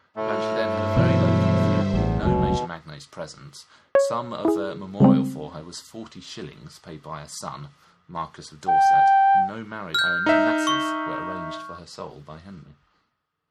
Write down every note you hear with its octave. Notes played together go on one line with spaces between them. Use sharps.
A2 A3 F#4 F6
G2 C5 E5
B2 E3 F#3
A1 E2
F1 C#2 B2 F#3
C#5
E4 G#4
C#3 G3 G#3 C4
G5
F6 G6
D#4 E5
C#6